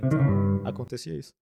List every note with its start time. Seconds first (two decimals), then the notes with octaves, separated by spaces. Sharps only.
0.03 C3
0.11 D#3
0.20 C#3
0.28 G2